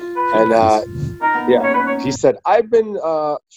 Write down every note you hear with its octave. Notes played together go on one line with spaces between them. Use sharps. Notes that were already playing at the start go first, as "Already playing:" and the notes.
Already playing: F4
B4
D#4 A#4
B3
A#3
C#4 C#5
C#4 B4
C#5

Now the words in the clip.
Two and uh. Yeah, he said, I've been uh,